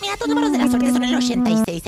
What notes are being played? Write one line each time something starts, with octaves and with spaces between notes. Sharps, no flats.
D4
B3
B3
A3